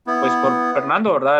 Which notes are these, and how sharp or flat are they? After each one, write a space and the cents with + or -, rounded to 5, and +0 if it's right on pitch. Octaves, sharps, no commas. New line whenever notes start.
B3 +0 E4 +0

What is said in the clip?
pues por Fernando, ¿verdad?